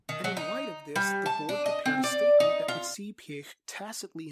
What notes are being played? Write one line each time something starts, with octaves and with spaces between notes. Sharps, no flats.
D#3
F#3
D#4
G3
A5
D4
D#5
C4
D5
D#4
F4